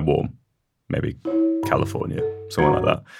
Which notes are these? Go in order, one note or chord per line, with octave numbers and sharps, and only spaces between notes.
E4 C#5
G2
A4
D2 G#3 F#4 A#5 G#6